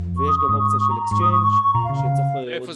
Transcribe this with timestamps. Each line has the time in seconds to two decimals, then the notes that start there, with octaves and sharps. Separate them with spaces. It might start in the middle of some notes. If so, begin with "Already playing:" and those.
Already playing: F2
0.17 C#6
0.28 D#6
0.38 C#6
0.49 G#2 D#6
0.59 C#6
0.70 D#6
0.80 C#6
0.90 A#5
1.01 A#5
1.11 G#2 C#6
1.22 D#6
1.32 C#6
1.42 C#6
1.53 C#6
1.64 C#6
1.74 A#2 A#5
1.85 F5
1.89 C#3
1.95 F5
2.05 C#3